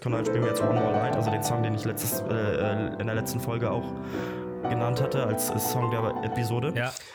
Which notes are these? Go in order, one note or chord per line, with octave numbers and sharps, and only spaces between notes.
B1 A2 E3 A3 D4 B4
A4 C5
B4 D5
B1 A2 E3 A3 D4 C5 E5
D5 F#5
D5 F#5
A5
A1 G2 D3 E5 G5
F#5 A5
D5 F#5
A1 G2 D3
A1 G2 F#3 C5 E5
B4 D5
D5
A4 C5
A1 G2 F#3 E5 G5
E2 C3 G3
E2 C3 G3
B1 B2 F#3 B3
B1 B2 F#3 B3 D5 F#5
B4
A4 C5
B1 B2 A3 B4
E5 G5
F#5 A5
B1 B2 A3 F#5 A5
A5 C6
G5 B5
G2 E3 A3 C4 F#5 A5
F#5 A5
C4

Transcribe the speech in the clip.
Cornell spielen wir jetzt One More Light, also den Song, den ich letztes äh, äh in der letzten Folge auch genannt hatte als Song der Episode. Ja.